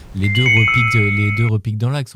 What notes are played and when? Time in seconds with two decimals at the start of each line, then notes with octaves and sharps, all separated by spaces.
0.24 C7
0.35 F#7
0.46 C#7
0.57 D#7
0.68 E6